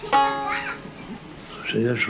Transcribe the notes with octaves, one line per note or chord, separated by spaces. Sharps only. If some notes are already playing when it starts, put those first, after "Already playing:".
C#4 G#4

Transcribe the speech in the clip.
שיש